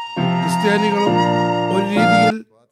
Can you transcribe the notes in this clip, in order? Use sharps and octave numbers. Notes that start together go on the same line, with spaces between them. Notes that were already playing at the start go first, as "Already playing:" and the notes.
Already playing: A#5
C3 F3 C4 F4
A#2 F3 D4 F4
A#2 F3 D4 F4 F5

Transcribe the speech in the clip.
ക്രിസ്ത്യാനികളും ഒരു രീതിയിൽ